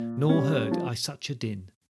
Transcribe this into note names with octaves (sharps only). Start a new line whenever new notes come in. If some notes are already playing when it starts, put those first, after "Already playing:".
Already playing: A#2
G3 C#4
F3